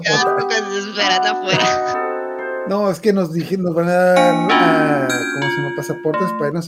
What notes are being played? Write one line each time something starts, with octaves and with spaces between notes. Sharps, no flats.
B3 G4
D4 E4 F#4
D#4 E4 F#4 D#5
C4 A4
C5
A#3 D4 G#5 C#7
A#3 C#4 D4 F4 F#4
F6 G6 G#6 D7
F4
A3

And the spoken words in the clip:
cuota. tuco se esperan afuera. No, es que nos dije, nos van a dar, ah, ¿cómo se llama? Pasaportes para irnos